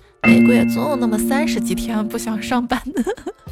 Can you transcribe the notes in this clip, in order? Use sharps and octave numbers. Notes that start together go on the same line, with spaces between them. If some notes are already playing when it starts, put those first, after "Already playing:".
A#2 C7 E7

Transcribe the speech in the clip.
：“每个月总有那么三十几天不想上班的。